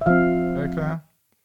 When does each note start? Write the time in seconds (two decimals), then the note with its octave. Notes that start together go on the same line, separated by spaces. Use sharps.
0.01 E5
0.06 F3 C4 F5